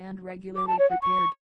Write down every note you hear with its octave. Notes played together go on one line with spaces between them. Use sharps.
D6
A5
C#5
F#5
C#6